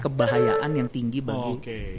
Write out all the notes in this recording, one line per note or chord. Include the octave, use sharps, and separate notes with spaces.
D5
C#5
A4